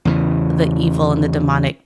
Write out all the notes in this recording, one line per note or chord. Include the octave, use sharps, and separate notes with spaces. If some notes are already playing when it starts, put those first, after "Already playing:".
E2 C#3 E3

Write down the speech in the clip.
the evil and the demonic